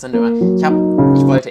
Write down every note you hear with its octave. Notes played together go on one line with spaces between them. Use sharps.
A#3
F#3
D#4
C#3